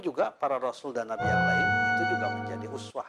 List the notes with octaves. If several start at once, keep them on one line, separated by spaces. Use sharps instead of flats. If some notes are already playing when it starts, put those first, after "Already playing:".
F2 B2 F#5
G#2 A#3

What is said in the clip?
juga para rasul dan nabi yang lain itu juga menjadi uswah